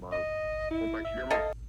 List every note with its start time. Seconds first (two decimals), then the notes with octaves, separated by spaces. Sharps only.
0.12 D#5
0.70 E4
1.04 E5
1.31 A4 D#5 F5